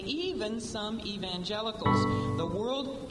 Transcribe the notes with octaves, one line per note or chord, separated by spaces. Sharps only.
G#1 G2 B2 A4 B5 C#6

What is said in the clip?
even some evangelicals. The World